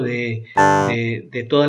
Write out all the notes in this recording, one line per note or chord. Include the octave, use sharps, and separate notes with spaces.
G2 D3 A5